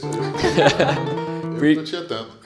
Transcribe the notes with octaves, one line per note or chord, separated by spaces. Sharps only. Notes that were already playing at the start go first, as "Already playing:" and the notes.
D3 A4
A4
D3
G4
D3 A#4
A4
D3
A4
E2
C#3
E3 A#4
E3 A4
A#4
E3
E3